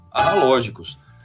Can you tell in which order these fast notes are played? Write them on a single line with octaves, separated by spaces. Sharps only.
G#5 F#6 D6 E5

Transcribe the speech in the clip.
analógicos.